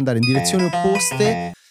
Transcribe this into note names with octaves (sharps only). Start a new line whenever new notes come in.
D#6
F2
E4
F3
B4
C3
F2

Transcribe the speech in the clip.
andare in direzioni opposte